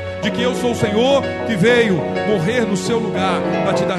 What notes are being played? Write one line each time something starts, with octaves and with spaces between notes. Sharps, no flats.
F#2 B4 D#5
G4 B4
E3 B3 F#4 A4
E5
F#2 D#5 F#5
E3 B3 D#5 F#5
F#2 B4 D#5
D#3 A3 C5 E5
F#2 D#5 F#5
D#3 A3
F#2
D#3 F#3 A3
F#2 D#5 F#5
C5 E5
D#3 F#3 A3 D#5 F#5
D#5 F#5
B2 C5 E5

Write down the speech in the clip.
de que eu sou o Senhor que veio morrer no seu lugar para te dar